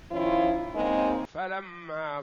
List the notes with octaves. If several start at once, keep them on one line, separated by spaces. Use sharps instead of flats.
D#3 F3 C#4 E4 F4 C#5
C#3 G#3 A#3 C4 D#4